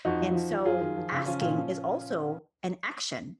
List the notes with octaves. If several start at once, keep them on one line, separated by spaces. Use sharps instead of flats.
F2 D#4 F#4
F3
F3
F3
F#2 F4 G#4
D#3
F3
C#3
F3 C#4 F4
A#2
F3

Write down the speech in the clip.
And so asking is also an action.